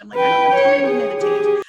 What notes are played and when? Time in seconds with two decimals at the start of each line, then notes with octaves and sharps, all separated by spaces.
0.15 B4 G5
0.55 C#5
0.87 G#4
1.21 G4 G#4